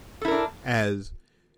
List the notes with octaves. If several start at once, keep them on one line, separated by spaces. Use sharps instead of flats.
D4 E4 A4 A#4